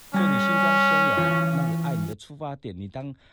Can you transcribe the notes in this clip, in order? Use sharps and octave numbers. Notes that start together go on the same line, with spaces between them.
G3 C#4 G#5
E3 F4